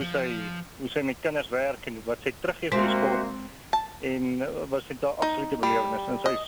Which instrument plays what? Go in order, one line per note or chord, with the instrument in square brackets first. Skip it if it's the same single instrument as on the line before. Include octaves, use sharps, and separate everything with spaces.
[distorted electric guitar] F3
[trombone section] C2 A#3 [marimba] G#3 [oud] C4 [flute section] F#4 C5 E5
[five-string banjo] A5
D#4
G3
D#5